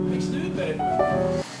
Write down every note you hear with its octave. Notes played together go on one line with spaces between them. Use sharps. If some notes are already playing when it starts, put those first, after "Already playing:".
Already playing: E2 D3 F#3
F#5
E5
D5
E2 B2 G3 C#5